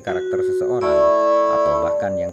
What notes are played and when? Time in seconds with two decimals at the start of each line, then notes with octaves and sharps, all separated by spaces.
0.07 F#4
0.81 A3 E4 A4 D5